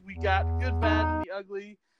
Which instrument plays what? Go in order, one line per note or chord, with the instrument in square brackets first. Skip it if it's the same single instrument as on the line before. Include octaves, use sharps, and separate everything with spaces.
[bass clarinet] E2
[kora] D#4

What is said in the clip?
We got Good, Bad, and the Ugly,